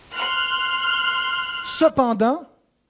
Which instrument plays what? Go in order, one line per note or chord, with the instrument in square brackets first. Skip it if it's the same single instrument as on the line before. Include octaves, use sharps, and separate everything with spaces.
[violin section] C6 F6 F#6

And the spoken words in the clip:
Cependant,